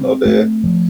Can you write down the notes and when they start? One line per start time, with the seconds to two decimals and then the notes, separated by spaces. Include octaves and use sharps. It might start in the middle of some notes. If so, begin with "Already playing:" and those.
Already playing: C4
0.25 A3
0.64 F3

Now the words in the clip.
og det